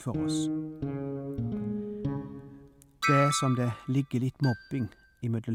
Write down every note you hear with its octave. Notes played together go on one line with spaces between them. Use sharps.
D#3
C#3
A#2
G#3
C#3
D6 E6 G6 B6 C#7 D#7
D6
G6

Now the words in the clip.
for oss. Det er som det ligger litt mobbing imellom